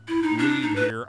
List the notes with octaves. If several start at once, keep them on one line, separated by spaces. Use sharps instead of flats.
E4
D#4
D4
D#4
B4